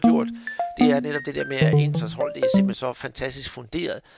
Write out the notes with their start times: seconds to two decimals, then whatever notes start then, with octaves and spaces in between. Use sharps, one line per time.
0.04 A#3
0.47 A6
0.59 F5
0.81 B3
1.15 A#6
1.40 G6
1.61 D#3
1.73 D3
1.95 E3
2.21 D5
2.43 C5
2.54 G3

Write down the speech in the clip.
gjort. Det er netop det der med, at Inters hold det er simpelthen så fantastisk funderet.